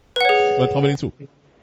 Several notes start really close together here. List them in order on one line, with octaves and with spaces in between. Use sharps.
B4 F#5 C#5 G#4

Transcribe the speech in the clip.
Oder trauen wir denen zu?